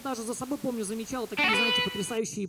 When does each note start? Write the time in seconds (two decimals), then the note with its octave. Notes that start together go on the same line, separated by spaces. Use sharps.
1.39 D4
1.44 F#4
1.49 A4
1.54 B4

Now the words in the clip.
даже за собой помню, замечал такие, знаете, потрясающие